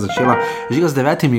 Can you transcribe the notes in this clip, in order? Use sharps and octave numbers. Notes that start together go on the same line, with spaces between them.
F5
B4
G5
A#4